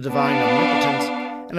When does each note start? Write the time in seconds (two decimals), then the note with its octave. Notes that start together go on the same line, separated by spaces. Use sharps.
0.11 B3 D4 F5